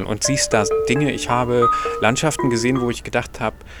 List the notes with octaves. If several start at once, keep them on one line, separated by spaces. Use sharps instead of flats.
D5
A4
A4
D4
B5
D#6
A#4
F4
D6